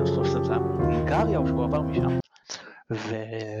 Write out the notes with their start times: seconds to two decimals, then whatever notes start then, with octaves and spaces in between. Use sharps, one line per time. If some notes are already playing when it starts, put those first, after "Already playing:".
Already playing: F#2 C#3 F3 G#4 A4
0.21 G4
0.50 F#4
0.79 D#2 D#3 F4
0.99 F4
1.18 E4
1.38 C4
1.96 C3 F3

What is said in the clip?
בהונגריה או שהוא עבר משם